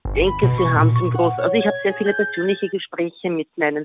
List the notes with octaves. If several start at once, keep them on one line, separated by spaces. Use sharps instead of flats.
G1
B5
B2
C#6
A#2
C#6
F#5
C#5
G#6
G#4
G6
A6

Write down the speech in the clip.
denke, Sie haben es im Großen, also ich habe sehr viele persönliche Gespräche mit meinen